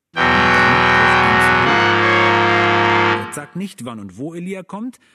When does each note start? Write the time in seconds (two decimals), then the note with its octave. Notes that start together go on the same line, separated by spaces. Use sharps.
0.16 E2 B2 F#3 G5
1.65 G#2 F3 A#3 F#5
2.02 C#5